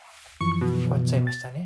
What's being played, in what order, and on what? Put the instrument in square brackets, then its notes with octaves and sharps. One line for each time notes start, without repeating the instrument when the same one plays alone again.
[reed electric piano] F#2 E3 F3 [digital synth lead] C#6
[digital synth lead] B2
[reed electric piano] A6